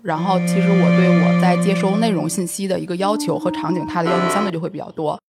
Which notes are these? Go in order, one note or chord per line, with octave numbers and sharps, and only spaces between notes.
F3 D5
D4
D#4
F2 D3 G4 E5
F#4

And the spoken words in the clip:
然后其实我对我在接收内容信息的一个要求和场景，它的要求相对就会比较多。